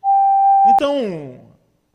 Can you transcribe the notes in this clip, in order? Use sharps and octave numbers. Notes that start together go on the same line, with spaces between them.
G5